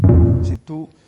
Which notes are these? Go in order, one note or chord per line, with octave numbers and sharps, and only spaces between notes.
F#2
A#2
F2